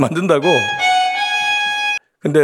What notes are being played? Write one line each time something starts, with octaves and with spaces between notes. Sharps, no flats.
G#5
F#5
G#5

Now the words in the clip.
만든다고. 근데